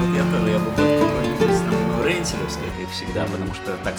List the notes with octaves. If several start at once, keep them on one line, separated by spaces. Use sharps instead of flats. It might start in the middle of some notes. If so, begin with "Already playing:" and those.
Already playing: F3
D2
D2
D3 D4
E4
D3
F4
F3 A4
G4
D2 A4
F3
D2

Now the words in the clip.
Вот я тоже, я бы под какой-нибудь там, ну, рейнсидовское, как всегда, потому что так